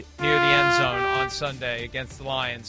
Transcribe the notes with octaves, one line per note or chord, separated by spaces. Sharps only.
F4
G4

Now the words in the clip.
near the end zone on Sunday against the Lions.